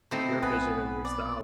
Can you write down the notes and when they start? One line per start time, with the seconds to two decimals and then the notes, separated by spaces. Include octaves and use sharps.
0.11 A3 C4 D#4 E4
0.42 B1 B3 B4 G#5
1.05 D5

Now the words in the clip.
your vision and your style.